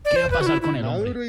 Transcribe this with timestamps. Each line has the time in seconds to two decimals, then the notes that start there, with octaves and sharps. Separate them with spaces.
0.05 D5
0.16 C5
0.31 B4
0.41 F#4
0.47 E4
0.62 E4